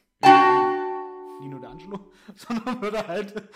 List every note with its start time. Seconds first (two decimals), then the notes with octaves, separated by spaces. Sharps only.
0.23 D4 F#4 G5 A5